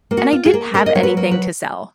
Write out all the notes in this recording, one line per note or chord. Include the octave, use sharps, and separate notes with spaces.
A#3
F#4
F4
G#4
A#3
A#3 A#4
D#5
F#3 C#5
B4
A#3
B4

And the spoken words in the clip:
And I didn't have anything to sell.